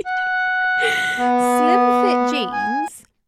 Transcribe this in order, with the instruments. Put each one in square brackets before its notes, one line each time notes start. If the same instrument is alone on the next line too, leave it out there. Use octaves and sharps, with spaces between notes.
[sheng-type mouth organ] F#5
B3
G#5